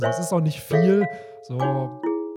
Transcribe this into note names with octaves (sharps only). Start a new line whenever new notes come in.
A#4 C5 C#5 E5 G#5 C#6
G#4 A4 C#5 E5 F5
F5
D#4 F#4 C#5 F#5 G#5 D6
E4 G#4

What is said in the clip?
So, es ist auch nicht viel, so